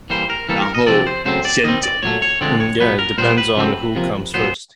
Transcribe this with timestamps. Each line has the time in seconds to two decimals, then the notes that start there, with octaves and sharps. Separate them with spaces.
0.10 E3 G3 A#3 C5
0.30 A#4
0.49 E3 G3 A#3 A4
0.62 A#4
0.75 D#5
0.87 C3 F3 A3 C4 D5
1.07 C5
1.25 C#3 F#3 A3 C4 C5
1.45 D5
1.64 D#3 G3 C4 D#5
1.83 D5
2.03 A#2 F#3 A3 C#5
2.22 C#5
2.41 D3 F3 G#3 C4 D5
2.60 C#5
2.80 A#2 F#3 B3 B4
2.99 A#4
3.18 A#2 G3 B3 C5
3.38 B4
3.57 C#3 F#3 A3 C4
3.95 C3 F3 A#3
4.34 A#2 F#3 B3 C5